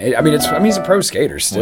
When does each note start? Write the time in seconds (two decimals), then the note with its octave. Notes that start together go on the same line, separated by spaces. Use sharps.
0.19 E3 B3 D4 E5
0.40 F#5
0.45 E5
0.70 D5